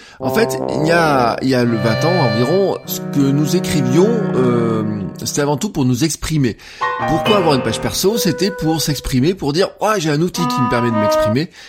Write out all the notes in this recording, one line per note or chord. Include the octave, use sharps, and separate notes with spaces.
C3
C2
C#2
C3 D5
D#3 F#3
B4 A5 C6 C#6 A#6
A#2 D#5 G5
D#1 A#3 C4 C5 D#7 F#7
B4
B3
D#4